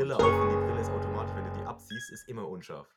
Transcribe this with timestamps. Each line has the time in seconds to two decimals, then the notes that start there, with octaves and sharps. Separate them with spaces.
0.19 F#1 G#4 A#4 B4 C#6
1.90 G#6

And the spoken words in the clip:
Brille auf und die Brille ist automatisch, wenn du die abziehst, ist immer unscharf.